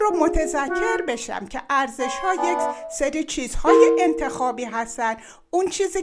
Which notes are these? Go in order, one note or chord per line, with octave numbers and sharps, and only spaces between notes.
F4 G#4
F4 F#4
C#5 G5 C6
B3 D4 G#5
E5
E4 A#4 F#5 C6